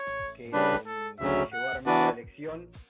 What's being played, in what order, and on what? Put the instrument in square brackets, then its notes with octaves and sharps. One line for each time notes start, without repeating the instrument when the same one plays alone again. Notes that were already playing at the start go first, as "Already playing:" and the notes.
Already playing: [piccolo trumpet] C#5
[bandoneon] C#3 G3 D4 [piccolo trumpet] B4
[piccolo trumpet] A4
[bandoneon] D2 C#3 F#3 C#4 [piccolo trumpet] E5
[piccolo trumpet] F#5
[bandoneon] E3 B3 D4 F#4 B4 [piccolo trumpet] D5